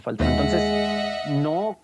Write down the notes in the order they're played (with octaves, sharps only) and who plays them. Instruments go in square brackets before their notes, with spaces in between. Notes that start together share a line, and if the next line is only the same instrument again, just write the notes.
[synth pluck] D#2 [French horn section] G#3 [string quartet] D#5 E5 F#5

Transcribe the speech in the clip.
falta. Entonces, no,